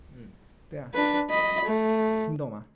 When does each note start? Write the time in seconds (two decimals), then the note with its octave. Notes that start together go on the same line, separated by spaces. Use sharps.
0.94 D4 B4
1.30 D#5 B5
1.65 A3